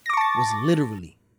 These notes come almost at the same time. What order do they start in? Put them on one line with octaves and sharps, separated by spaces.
A#6 D6 C#6 A5 A6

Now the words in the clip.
was literally